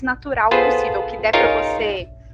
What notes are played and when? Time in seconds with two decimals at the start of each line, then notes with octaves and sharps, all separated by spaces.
0.51 B3 F4 G#4 A4 B4 C5
1.33 D#4 F4 G#4 A#4 C#5